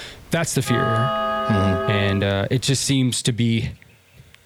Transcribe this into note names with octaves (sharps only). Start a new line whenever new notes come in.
C3 A3 G4 G#4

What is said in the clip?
that's the fear. And uh, it just seems to be